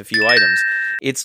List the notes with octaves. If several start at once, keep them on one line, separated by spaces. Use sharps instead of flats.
A6
E7
A#6
G6